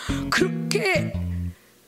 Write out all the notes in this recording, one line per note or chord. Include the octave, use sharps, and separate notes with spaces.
F1 C#3 C#4
E3 A#3
A2 E3
F2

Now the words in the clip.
그렇게